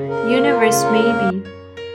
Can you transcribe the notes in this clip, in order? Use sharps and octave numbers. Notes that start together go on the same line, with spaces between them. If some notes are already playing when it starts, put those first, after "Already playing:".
Already playing: C#3
A#4
A#3
F4
C#3
A#4
A#3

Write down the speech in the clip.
universe may be